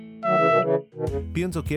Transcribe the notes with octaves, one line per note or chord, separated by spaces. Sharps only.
D#3 F#3 E5
C#3 E3
B2 D#3
F#3
C#3 E3
B2 D#3
C#3